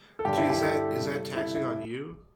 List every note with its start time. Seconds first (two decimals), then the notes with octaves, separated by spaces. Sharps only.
0.19 A4
0.25 G2 D3 G3 G4
0.37 E4
0.50 G4
0.62 A4
0.99 C3 G3
1.36 E4
1.55 E4